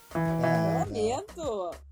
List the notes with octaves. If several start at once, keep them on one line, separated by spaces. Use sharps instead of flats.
E3
E3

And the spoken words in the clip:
Ah, Atropelamento.